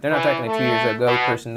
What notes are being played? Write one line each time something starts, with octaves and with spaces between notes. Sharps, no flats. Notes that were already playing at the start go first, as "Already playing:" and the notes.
E3
A3
B2